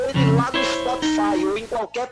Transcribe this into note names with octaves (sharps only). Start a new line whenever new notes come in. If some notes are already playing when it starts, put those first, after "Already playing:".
F2 C#3
E4 C5 C#5
D#4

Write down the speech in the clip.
ele lá no Spotify ou em qualquer